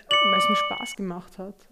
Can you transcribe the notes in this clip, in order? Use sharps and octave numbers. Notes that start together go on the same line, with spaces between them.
D5 C#7 F#7